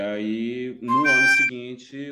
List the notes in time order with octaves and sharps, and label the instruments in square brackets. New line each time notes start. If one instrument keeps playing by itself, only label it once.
[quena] C6
[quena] G6 [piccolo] D7